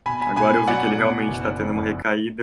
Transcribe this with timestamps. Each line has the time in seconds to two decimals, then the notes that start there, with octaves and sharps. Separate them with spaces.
0.06 B2 G#5 B5
0.21 G#5 B5
0.36 B2 G#5 B5
0.67 F#3 D5 F#5
0.98 B2
1.28 F#1
1.59 F2